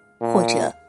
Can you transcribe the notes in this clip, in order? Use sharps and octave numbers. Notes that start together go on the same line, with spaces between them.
A#2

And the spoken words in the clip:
或者